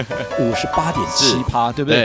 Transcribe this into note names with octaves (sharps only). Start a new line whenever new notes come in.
B4 D5
C#5 E5
D5 F#5
A#5 C#6
B5 D6